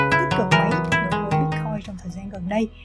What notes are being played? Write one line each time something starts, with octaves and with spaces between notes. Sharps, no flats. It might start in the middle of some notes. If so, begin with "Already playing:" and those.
Already playing: C#3 B4
E4
F#3
E3 A#4
B3
E4
G#3
D#3
D#4